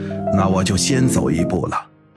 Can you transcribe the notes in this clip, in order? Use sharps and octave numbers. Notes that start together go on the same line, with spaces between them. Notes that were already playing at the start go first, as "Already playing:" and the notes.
Already playing: G2 D#3 G3
E5
F5
E5
F2 C3 F3
E2 C3 F3 A3
D#5